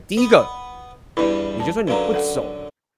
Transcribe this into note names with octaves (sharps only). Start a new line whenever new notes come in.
B3
E2 G2 E4 B4 B5
A5
F#2 D3 B4 F5 A#5
A4 F#5